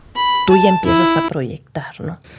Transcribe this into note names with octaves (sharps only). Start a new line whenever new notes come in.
B5
A5
E4